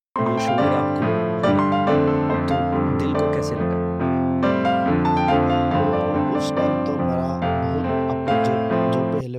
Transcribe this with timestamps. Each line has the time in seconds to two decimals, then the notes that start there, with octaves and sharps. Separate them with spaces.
0.16 A2 A3 C4 C6
0.26 C6
0.37 G5
0.48 F5
0.58 G2 D3 G3 C4 D5
1.02 A2 F3 A3
1.43 G2 D3 G3 D5
1.59 C6
1.72 F5
1.87 F2 D3 A3 C4 D5
2.07 A4
2.29 F2 D3 A3 C5
2.50 F5
2.72 F2 D3 G3 C4
3.14 F2 D3 A3 C4 D5
3.57 F2 F3 A3
4.00 F2 C3 F3
4.43 A2 G3 C4 D5
4.65 F5
4.86 F2 D3 F3
5.05 A5
5.17 G5
5.28 F2 D3 F3 A3 C4 F5
5.50 F5
5.71 G2 F3 A3 C4 F5
5.93 D5
6.14 G2 D3 A3 C4 A4
6.35 D5
6.56 G2 F3 C4 D5
6.99 F2 F3 C4
7.42 F2 C3 A3 F5
7.84 C3 A3 C4
8.27 A2 A3 C4 F5
8.70 A2 F3 A3 C4